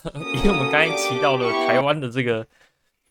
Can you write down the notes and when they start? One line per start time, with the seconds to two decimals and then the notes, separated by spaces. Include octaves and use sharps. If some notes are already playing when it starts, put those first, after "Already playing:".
0.21 A#3 C#4 F#4 A4 D#6
0.81 D4 G4 D6
1.42 B3 E4 G4 C#6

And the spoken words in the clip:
因为我们刚才提到了台湾的这个